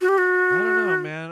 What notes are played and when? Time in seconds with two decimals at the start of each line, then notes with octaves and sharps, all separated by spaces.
0.01 F#4
0.09 G4
0.18 F#4